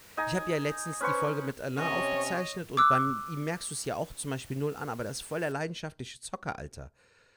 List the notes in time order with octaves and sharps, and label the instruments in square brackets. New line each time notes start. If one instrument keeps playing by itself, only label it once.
[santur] D#4 D#5 G#5
C#4 B4 C5 C#6
[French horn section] C3 C#4 [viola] C#5 D#5
[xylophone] D6 E6 F#6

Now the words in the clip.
Ich habe ja letztens die Folge mit Alain aufgezeichnet und bei ihm merkst du es ja auch zum Beispiel null an, aber das ist voll der leidenschaftliche Zocker, Alter.